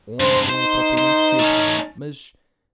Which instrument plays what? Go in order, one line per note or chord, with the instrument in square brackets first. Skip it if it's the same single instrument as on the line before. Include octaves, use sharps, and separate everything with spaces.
[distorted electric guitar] G2 G#3 [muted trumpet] C5
[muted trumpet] D#4 [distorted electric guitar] C5
[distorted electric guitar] C5
A3 C#4